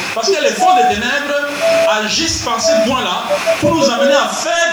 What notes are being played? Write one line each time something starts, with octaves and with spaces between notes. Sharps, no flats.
G4
C#5
F#5
E5
E5
D5
E5
D5
C#5
C#5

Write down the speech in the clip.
Parce que les forces des ténèbres agissent par ces points-là pour nous amener à faire